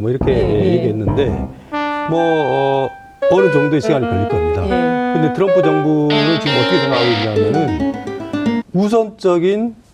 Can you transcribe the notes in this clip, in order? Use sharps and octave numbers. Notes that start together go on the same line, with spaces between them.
A#1 D#2
F#1
F3 A3
F#1 G#2 D#3
C2 B2
D4
G5
C#5
B4
A3
A#3
G#4
B3
C#5
G4
G#3 A3
C4 C#4 A#4
A#2 B3 F5
A4
F#5
D#4
C#4
B3
G4
E4
D4
A#3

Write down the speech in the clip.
뭐 이렇게 네. 얘기했는데 뭐 어, 어느 정도의 시간이 걸릴 겁니다. 네. 근데 트럼프 정부는 지금 어떻게 생각하고 있냐면은 음. 우선적인